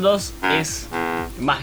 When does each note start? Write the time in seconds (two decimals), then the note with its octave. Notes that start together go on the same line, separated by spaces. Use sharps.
0.43 F#2
0.92 E2